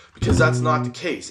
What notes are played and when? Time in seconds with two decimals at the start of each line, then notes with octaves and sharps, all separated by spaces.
0.22 A#2
0.29 F2
0.37 B2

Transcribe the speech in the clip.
Because that's not the case.